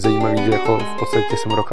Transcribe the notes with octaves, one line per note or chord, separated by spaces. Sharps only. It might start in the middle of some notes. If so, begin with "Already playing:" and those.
G4
D4
B3
F#4
A4
G#3
C5
G#4
A#4
A#5